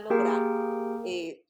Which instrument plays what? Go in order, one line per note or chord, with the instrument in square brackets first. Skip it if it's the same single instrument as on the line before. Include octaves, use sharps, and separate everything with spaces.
[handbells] A#3 G4 G#4 A#4 G5